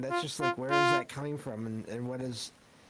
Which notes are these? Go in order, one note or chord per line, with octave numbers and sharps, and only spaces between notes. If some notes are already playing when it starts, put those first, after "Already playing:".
F4
F4
F4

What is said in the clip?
That's just like where is that coming from, and, and what is,